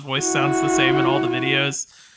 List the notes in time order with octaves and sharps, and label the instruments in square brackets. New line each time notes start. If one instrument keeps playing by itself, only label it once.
[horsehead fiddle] E4 F#4